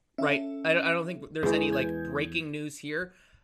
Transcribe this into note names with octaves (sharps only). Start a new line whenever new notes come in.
C#4 A4 E5
E2 E3 G#3 G6
G6 G#6